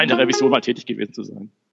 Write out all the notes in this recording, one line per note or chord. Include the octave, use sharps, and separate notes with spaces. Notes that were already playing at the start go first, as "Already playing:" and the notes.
Already playing: A#3
F4
G#4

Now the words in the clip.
in der Revision mal tätig gewesen zu sein.